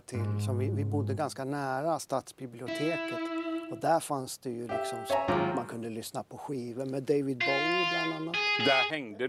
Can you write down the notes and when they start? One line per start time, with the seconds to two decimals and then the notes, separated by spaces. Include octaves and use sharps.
0.15 G#2
2.68 E4
4.69 G4 E5
5.10 C#5 E5 G#5 A#5
5.28 D#2 G#2 F#3 F4 A#5 D6
7.41 F4
8.34 G#4
8.60 G#4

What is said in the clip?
till. Som vi, vi bodde ganska nära stadsbiblioteket. Och där fanns det ju liksom, man kunde lyssna på skivor med David Bowie bland annat. Där hängde